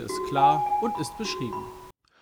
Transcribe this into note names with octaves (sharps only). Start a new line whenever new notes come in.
F#4
G#5
G#5
B5
F#4
B5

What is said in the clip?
ist klar und ist beschrieben.